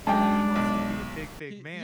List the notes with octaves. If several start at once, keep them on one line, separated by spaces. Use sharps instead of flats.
F#2 G#3 D4 G5 A5
B1